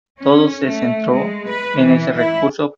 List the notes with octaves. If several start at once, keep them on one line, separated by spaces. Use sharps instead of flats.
C#4
A3
G#3
B4
E3
E4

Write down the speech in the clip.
todo se centró en ese recurso.